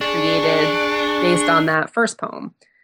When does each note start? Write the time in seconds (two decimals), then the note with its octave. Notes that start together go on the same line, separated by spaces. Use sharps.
0.01 D4 G#4 C#6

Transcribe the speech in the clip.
created based on that first poem.